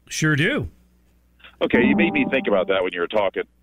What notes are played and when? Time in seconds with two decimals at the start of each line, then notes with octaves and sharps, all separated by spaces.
1.74 A3
1.83 G#3
1.93 G3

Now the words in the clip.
Sure do. Okay, you made me think about that when you were talking.